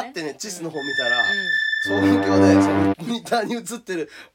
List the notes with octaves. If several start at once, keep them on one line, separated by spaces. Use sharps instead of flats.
A6
G2